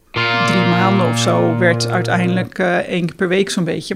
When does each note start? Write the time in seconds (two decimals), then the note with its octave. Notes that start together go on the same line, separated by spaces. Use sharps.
0.16 A#2 F4